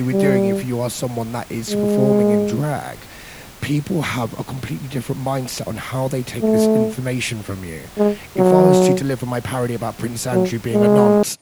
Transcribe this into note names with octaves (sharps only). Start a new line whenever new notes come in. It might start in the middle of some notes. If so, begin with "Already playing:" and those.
G3
G#3
A3
G#3
F#3
F#3
G#3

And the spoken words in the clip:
with doing if you are someone that is performing in drag. People have a completely different mindset on how they take this information from you. If I was to deliver my parody about Prince Andrew being a nonce